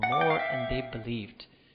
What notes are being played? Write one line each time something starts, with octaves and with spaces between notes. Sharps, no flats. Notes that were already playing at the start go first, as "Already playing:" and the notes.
F#5
D6
G5
F5
E5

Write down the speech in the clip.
more, and they believed.